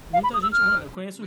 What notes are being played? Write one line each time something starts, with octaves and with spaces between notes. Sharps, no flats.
F5
B5
D#6
E6
F6